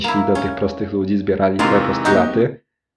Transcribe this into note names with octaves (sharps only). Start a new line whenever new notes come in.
A#3 E4
C#4
C3 D#3 E3 G#3 A#3 F4
D#4 F#4 G4 D#5 G6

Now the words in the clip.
szli do tych prostych ludzi, zbierali te postulaty,